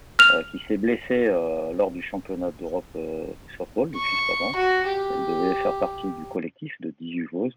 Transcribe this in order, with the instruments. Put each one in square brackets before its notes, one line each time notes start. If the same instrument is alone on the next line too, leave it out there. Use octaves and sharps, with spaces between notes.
[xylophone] F6 F7
[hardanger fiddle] C#6
F#4
G4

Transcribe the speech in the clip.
euh, qui s'est blessée euh, lors du championnat d'Europe euh, de softball, juste avant. Elle devait faire partie du collectif de 18 joueuses.